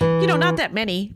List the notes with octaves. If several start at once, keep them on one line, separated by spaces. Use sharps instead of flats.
E3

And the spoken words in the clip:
you know not that many.